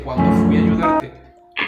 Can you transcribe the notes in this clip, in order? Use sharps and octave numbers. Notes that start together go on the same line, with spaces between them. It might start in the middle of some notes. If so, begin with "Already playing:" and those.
F#2 D3 F3 A3 C#4
D#4